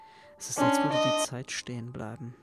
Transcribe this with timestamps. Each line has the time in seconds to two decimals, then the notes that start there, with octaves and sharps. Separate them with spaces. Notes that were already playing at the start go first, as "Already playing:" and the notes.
0.57 C#4 D4 C6
0.93 D#5